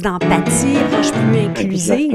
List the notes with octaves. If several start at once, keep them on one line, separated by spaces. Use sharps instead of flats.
D3 E3 F#3 G#4
G2 E3 A#3 B3
E2 C3 B3 C#4 D#4
C#4 D4 F4 G4 C#5 D#5
A2 C3 A#3
E3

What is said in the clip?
d'empathie, approche plus inclusive.